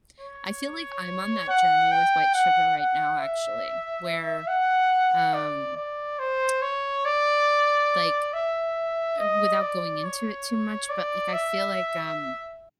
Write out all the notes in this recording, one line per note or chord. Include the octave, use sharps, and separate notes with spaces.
C#5
F#5
G5
F#5
F#5
E5
F#5
D5
D5
C5
C#5
D5
E5
D#5
D5
C#5
D5
E5